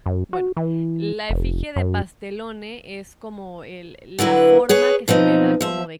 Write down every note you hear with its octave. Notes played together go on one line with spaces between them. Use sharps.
F#2
F#4
E3
F1
F#2
D3 F#3 E4 B4
G#4 B4 C#5
B2 F3 C4 D#4
F3 E5